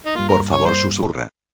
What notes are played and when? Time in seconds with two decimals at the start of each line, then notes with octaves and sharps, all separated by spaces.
0.06 D#4
0.15 G2 G3 A#3 F4
0.28 A#4
0.52 C#5
0.65 G2 G3 A#3 C5